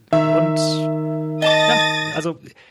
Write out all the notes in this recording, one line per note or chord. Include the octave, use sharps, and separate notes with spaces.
D#3 E5
D#5 A5 D6 D#6 A6 A#6